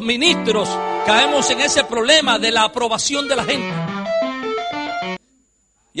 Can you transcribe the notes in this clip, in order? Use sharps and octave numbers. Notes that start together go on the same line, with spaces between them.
F#3 B3 D4 E4
F4 G4 A4 A#4 D5 F#5
D6 E6 A6
G#3 C4 D4 C#5 D#6 F#6
D#4 C5 D#5
A#4
G#4
F#3
E3
G3
E5
C4
A4
F5
D4
F5
F#3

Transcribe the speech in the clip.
ministros caemos en ese problema de la aprobación de la gente. Y